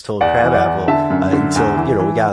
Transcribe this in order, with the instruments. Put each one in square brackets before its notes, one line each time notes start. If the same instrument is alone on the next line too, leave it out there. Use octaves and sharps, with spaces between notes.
[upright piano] E2 D5 F#5
E3
D5 F#5
E2
D3 E5 A5
F#2
D3
E2
E3
E3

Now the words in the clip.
told Crabapple uh, until you know we got